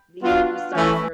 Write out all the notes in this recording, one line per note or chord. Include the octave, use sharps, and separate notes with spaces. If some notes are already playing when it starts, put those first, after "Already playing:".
F#3 B3 D4 F4
E3 A3 C#4